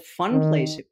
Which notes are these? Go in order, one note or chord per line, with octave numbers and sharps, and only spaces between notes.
D#3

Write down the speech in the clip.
fun place it